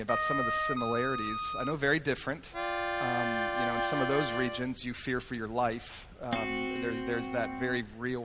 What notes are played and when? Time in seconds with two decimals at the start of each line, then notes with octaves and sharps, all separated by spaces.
0.09 D#5
0.77 D#6
2.53 F4 D5 G5
6.33 C4 F#4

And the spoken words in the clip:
about some of the similarities. I know very different. Um, you know, in some of those regions, you fear for your life. Um, there, there's that very real